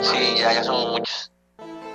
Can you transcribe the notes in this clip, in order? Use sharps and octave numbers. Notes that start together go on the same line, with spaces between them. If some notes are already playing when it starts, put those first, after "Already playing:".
Already playing: A2 E3 G3 A#3 G4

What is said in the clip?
Sí, ya, ya somos muchos.